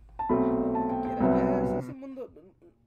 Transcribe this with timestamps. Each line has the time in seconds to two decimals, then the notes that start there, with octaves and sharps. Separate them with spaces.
0.19 A5
0.29 B1 B2 A3 C4 B5
0.75 A5
0.90 G5
1.05 G5
1.20 C2 C3 F#3 B3